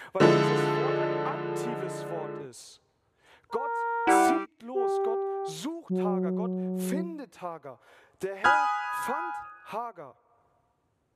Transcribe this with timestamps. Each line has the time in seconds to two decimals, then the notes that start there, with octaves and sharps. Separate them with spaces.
0.20 D3 F3 G#3 D4 E4 A4
3.52 A#4
4.07 G3 E4 G4 F#5
4.74 G4
5.89 F#3
8.44 G#5 B5 D#6 F6 F#6 G#6